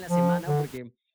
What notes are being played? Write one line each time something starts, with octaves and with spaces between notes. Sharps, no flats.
F3
D3